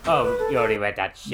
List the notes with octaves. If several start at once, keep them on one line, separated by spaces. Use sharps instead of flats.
B4
B4
A4
A4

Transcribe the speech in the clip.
Oh, you already read that shit.